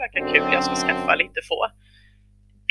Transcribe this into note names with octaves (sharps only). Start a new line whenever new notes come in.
F#2 D3 C4